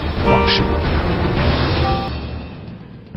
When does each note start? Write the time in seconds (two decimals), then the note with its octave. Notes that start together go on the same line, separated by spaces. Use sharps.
0.25 G3 A#4 D5 A#5 D6
1.03 F3
1.43 C3
1.82 F4 C5 G5 D6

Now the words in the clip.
往事。